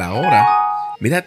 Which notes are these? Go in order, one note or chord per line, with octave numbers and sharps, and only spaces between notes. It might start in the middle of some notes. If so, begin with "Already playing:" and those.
F#5
G#5
A#5
C#6
D#6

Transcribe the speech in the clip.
ahora. Mira